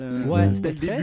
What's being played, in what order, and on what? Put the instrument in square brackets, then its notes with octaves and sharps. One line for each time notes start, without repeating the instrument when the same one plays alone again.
[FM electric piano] B3
C4
B3
[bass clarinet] G2 [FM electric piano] G3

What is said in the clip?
Euh, hein. ouais, C'était très début.